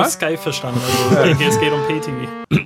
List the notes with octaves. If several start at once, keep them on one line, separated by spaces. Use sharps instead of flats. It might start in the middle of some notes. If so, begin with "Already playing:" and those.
Already playing: F#3
G3
A3 G4
A4
A#3